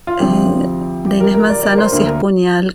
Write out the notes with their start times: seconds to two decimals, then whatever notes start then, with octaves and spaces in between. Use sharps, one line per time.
0.07 F4
0.19 D2 C3 F3 C4 G4
1.06 G4
1.20 A#4
1.34 A#4
1.49 D5
1.63 D5
1.72 A#4
1.78 C5
1.92 D2 D3 A#3 A#4
2.05 A#4